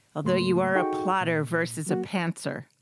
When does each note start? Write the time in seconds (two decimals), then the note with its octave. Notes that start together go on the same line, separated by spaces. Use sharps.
0.24 G#2 C#3 A3 A#3 C6
0.75 D#4 F#4 G#4 A4 G5 C#6
1.21 A#2
1.87 F#3 A#3 F#4